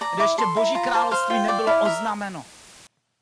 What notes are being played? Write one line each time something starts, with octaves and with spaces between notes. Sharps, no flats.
D5 A#5
E4 D6
A4 C6
E4 A#5
F4 A#5
C5 A5
C5 F5
F4 G5
D5 G5
E4 F5
A#4 E5